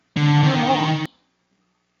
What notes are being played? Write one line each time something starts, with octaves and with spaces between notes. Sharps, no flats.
D3
D#3